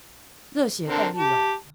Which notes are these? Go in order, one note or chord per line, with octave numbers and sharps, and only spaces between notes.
D3 C4 A#4 A5
G4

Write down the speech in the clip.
热血动力有